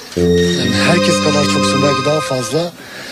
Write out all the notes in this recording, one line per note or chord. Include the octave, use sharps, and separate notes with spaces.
F2 A#6
G2 C5 D#6